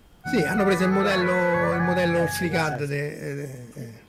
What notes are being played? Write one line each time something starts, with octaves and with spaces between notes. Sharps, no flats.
F#2 E3 A3 D4 F#5
F#5
D5
B4
G#4
A4
C#5
B4
F#2 C#3 E3 A3 C#5
D5
F#5
G#5
F#5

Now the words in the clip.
Sì, hanno preso il modello, il modello eh, sì, de, de, eh.